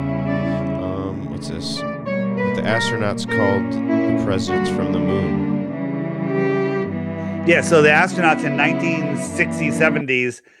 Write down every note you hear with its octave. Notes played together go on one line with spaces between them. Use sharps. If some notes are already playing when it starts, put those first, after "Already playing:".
Already playing: E2 C#3 G3 C#4 E4
D5
D2 C#3 E3
D5
B2 G3 A#3 C#5
B4
A#4
A#2 A#3 C#4 A#4
E4
F#2 D3 G3 A#3 D4 F#4
G4
C#3 E3 G3
G4
G2 E3 G3 B3
C#3 F#3 B3 E4 F#4
F#2 E3 A#3 D4